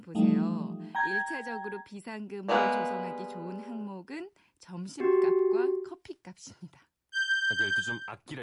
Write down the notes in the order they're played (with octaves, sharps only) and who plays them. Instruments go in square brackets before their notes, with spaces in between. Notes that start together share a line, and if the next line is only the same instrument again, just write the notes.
[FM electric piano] E3 F3 G3 A3 D#4
G5 A#5 G#6
[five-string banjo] G3 G#3 A#3 B3 F5
[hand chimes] F#4 G4
[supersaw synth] G6